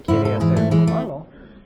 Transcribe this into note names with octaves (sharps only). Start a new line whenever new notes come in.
G#2 E4
A4
E3 G#4
A3
E3 G#3
A3